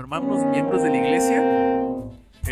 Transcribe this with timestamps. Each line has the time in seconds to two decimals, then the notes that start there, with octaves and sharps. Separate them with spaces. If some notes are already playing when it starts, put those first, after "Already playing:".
0.16 G2 D#3 B3 C#4
0.65 A#3 C4
1.15 E2 B2